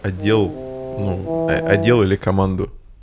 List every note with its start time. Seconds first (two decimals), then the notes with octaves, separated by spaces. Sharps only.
0.18 D#3
0.53 C3
1.25 E3
1.60 E3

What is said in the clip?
отдел, ну, о- отдел или команду.